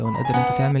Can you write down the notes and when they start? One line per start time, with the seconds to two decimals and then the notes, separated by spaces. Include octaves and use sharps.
0.05 B5
0.15 A#5
0.25 G#5
0.34 B3 F#5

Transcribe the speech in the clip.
أو إن قادر أنت تعمل